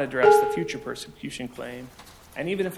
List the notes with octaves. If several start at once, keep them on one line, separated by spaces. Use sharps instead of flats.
G#4 A4 G#5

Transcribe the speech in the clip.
address the future persecution claim. And even if